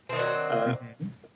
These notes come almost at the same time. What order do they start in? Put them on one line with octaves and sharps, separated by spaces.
C4 D#3 D4 F#3